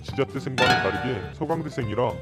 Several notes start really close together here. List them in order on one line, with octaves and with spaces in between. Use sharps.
A5 A#4 F#5 G#5